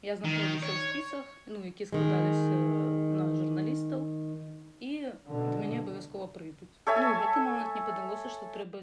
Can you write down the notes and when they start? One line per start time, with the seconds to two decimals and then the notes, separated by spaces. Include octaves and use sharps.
0.24 D#3
0.63 C#5
1.93 D#3 G#3
5.27 B2 D3
6.87 A4 C#5 E5 G#5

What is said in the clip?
я знаходжуся ў спісах ну які складаліся на журналістаў і да мяне абавязкова прыйдуць. Ну гэты момант не падалося что трэба